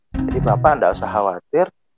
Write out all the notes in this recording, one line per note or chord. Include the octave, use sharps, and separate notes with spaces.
C4 D#4
F#1 F3
B2 E4
F3
F#2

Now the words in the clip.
Jadi Bapak tidak usah khawatir,